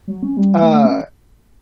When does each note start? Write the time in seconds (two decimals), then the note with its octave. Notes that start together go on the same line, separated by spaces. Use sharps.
0.08 F#3
0.23 C#4
0.37 G3
0.62 A3
0.73 A3
0.85 C#4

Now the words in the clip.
uh,